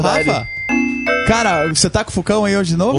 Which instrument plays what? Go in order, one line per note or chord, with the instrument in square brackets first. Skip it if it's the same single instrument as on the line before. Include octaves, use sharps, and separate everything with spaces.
[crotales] C7
[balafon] B3 C#4 E4 [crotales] E7
[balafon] B4 D5 E5 [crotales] E6 G6 C#7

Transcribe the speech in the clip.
Rafa? Cara, você tá com o Fucão aí hoje de novo?